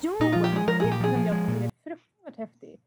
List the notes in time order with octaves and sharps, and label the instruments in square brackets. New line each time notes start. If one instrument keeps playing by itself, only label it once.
[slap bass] A#2 [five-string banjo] D#4
[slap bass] F3 [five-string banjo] F4
[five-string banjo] G4
[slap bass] G#3 [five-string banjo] G#4
[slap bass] F3 [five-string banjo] A#4
[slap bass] A#2 [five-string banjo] G#4
[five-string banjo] G4
[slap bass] F3 [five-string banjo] G#4
[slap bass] F3
G#3
A#2